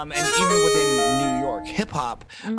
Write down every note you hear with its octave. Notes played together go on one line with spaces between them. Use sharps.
F4
G#4
A#4
C#5
G#4 D#5
D#4
F5
D#4